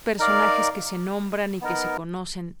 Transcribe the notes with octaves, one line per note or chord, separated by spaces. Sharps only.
D#4 A#4 D5 F5
B3 D#4 A#4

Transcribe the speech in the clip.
personajes que se nombran y que se conocen